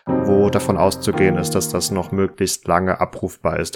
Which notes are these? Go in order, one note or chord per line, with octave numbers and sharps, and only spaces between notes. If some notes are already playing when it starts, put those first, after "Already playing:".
F2 C3 F#3 C4 D#4
D#3 A#3 F4